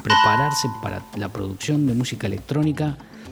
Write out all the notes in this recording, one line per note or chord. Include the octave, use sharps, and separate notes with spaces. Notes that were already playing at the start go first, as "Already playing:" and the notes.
A5 B5 C6 F#6 A#6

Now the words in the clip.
prepararse para la producción de música electrónica